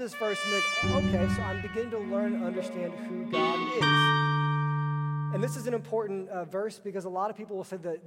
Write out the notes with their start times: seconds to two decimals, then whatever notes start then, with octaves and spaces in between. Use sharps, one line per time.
0.14 D5
0.82 D#1 G2 F#3
1.18 F#4
1.94 G#3 A#3
2.57 C#5
3.33 F3 B3 D#4 F#4 C#6
3.81 D3 A#5 D6 G6 A#6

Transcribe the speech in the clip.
this verse and be like, okay, so I'm beginning to learn and understand who God is. And this is an important uh, verse because a lot of people will say that